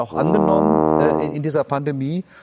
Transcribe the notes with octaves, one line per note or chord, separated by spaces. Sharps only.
D#2